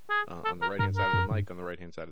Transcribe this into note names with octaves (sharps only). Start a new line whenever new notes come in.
G#4
A4
A#4
G2 A#4
A#4
F#2
G2